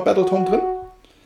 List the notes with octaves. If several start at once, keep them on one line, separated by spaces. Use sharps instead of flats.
F#4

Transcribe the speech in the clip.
Battletome drin.